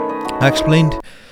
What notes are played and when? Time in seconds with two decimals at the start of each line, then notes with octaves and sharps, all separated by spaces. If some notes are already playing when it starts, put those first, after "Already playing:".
Already playing: D#3 A3 C#4 B4 C#5
0.09 D#5
0.25 F#4
0.41 D#4
0.51 F#4
0.56 E4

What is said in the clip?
I explained